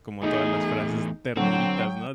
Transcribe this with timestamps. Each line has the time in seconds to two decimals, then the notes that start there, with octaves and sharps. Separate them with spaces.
0.23 E2 A3 D#4 G#4
1.37 D3 F#3 C4 G5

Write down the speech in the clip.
como todas las frases ternuritas, ¿no?